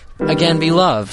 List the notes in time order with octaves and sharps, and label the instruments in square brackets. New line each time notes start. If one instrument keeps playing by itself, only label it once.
[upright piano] D#3 G3 B3